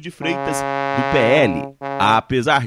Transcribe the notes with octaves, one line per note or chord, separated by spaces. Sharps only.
C#3
C#3